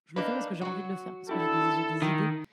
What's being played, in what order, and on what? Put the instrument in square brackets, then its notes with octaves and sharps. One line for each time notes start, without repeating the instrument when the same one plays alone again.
[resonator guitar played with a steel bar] A#3 D4 D#4 [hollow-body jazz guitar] B4
[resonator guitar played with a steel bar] F#3 F#4
[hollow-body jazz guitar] D4 E4 G4 [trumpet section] A4
[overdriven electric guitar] D#3